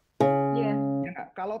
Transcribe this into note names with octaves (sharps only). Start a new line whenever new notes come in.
C#3